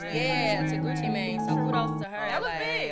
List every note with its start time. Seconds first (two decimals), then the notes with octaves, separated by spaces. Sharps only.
0.13 D#3
0.29 G#5
0.35 C4
0.43 G#5
0.59 D#3
0.81 D#3
1.03 A3 F#5
1.27 A3
1.38 G#5
1.49 D#3 A5
1.72 D#3 C#6